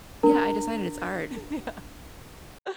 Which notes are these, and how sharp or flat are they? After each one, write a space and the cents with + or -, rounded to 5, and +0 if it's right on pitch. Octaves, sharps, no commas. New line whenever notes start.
D4 +5 A#4 +0 A#5 -35